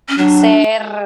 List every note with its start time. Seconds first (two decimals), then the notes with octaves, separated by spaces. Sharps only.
0.09 C#4
0.18 F#3 D4